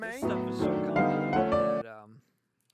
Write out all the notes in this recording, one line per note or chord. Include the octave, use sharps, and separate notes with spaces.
A2 F#3 B3
D#3 F#3 A3 D4
D3 G3 B3 D#4 F5
F3 A3 C#4 F#5
D5